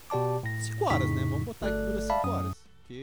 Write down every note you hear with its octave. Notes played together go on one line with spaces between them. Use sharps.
B2 G4 D5 A5 D6
A2 A#6
F2 A2 C#3 D#4 C#6 B6
G1 A3 A4 D5 F#6
D5 E5 F5 A5 B5
F#2 D#6